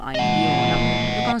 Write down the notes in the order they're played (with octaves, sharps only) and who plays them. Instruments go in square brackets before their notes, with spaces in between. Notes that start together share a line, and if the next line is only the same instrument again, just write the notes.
[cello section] A#2 E3 G#3 [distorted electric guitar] D#5 F#5